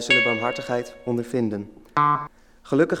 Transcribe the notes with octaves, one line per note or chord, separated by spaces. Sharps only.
C#5
D3